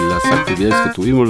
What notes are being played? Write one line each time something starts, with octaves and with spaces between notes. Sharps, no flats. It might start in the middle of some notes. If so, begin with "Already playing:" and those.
Already playing: C5
C4
C#3
D#3
F#3
A#3 C5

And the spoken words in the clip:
las actividades que tuvimos,